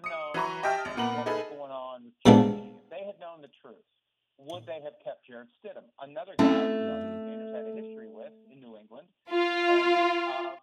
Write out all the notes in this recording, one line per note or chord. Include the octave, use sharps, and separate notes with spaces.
D#6 C#7
E3 F#3 B4 A#5 C#6
G4 D#5 E5 G5 A5 F6
G#1
A#2 B3 A#4 B5 F#7
D#4 G#4 A4 B4
B2 F3 G3 G#3 B3 D4
A3 C4 C#4 E4
F4